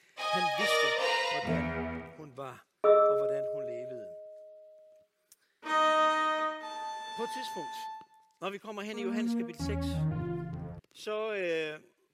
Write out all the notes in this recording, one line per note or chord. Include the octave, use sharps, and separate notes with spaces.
D#5 G#5
A#4 D5 D#5 A#6
B4 C5 F5 A#5
E2
G#4 D#5 E6
D#4 D#5
A5
A#3
E2 C#4
D#3
F#1 C#3 E3 F4
F2